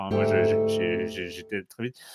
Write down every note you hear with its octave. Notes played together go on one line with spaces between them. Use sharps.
D2 G#2 A3 E4 G4 G5